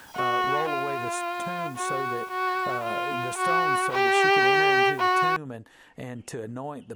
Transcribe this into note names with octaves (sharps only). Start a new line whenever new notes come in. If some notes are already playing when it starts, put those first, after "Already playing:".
F#4
F4
F#4
F#4
F4
F#4
G4
F#4